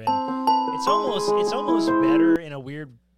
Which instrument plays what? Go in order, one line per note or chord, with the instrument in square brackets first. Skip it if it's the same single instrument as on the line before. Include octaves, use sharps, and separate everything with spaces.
[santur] C4 [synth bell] A5
[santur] C4
[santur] B4 [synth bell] A5
[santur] B4
[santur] G#3 [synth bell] C6
[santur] G#4
G#3
G#4
E4
C5
C5